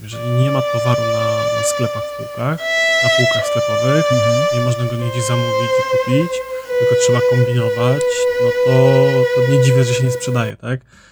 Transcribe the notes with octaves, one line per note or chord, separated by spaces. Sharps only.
D5
E5
D5
C5
B4
B4